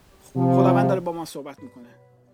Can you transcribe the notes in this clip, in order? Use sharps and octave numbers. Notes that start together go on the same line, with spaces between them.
C3 F3